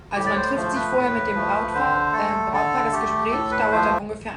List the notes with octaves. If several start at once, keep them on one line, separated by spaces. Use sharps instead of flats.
A2 G4
D5
C5
F3 A3 C5
B4
A2
F3 A3
D3 C5
A3 A4
D3 A4
A3 G4
A2 A4
B4
F3 A3 C5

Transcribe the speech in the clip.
also man trifft ja. sich vorher mit dem Brautpaar, äh, Brautpaar. Das Gespräch dauert dann ungefähr